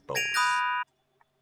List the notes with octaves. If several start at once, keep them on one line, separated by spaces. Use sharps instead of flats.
G#6 A#6 D7 D#7 F7
B5 D#6 F#6 G6 A#6